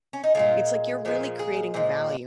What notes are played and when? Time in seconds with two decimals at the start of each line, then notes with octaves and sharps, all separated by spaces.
0.13 C#4
0.24 D#4
0.35 A#2 F3 G#3 F4
1.05 A#2 F3 G#3
1.39 G#4
1.74 A#2 F3 G#3